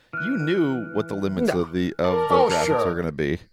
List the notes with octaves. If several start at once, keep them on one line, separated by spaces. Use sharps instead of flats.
E3 F6 F#6
A#4 D5 A5